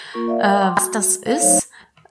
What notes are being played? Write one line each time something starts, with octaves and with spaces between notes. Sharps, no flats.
A#3 F4 A#4 C#6
A#4 D5 E5 F5
G5 C6 D6
F#4
A4 F5
F#3 A3 D#4 C5 C#5 F5